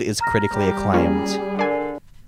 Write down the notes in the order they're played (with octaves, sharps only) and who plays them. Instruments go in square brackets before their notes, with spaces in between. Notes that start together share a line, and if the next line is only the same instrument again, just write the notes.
[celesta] A#5 F6 A#6
[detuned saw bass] G3 [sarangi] G4
[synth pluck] A#3 C#4 F4 [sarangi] G#4
[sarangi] D3 [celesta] A#4 C7 [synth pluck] D5 G#5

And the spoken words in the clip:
is critically acclaimed.